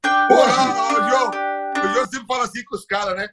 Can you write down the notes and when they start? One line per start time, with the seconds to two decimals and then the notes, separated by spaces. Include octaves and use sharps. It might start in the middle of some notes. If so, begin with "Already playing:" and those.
0.04 D4 G5
0.47 G4
0.90 D4
1.33 G4
1.75 D4